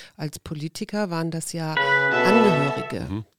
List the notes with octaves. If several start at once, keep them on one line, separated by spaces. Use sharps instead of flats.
C#3 B4
B2 A4 E5